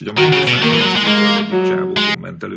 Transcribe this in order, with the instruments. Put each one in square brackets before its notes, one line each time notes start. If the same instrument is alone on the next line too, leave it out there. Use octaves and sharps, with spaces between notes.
[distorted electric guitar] D#3 [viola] F#4
[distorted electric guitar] C#3
B2
[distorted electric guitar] D#3 [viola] A#3
[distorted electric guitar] E3
G#3
F#3
G#3
[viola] G#3 [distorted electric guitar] A#3
[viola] F#3
[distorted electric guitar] G#3